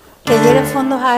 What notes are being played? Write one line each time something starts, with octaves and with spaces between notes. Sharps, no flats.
D3 A3 D4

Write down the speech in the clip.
Que lleguen fondos a